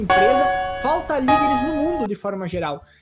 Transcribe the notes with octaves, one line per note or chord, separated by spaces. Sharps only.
C#5 F#5
D#5 G#5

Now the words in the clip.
empresa, falta líderes no mundo de forma geral.